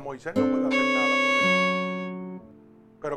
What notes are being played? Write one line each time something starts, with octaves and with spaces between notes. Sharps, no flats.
C4 D4 A4
C#5
F#3 C#4